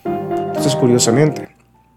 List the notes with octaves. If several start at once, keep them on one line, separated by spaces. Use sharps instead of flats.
G#2 D#3 G3 F4 F5
F4 F5
F5
G#2 D#3 G3 D#4 D#5
G#2 D#3 G3 F4 F5